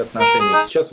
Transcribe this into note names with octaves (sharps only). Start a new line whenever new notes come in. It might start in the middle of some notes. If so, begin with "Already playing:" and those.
A#4
G#4
D#4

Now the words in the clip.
отношениях сейчас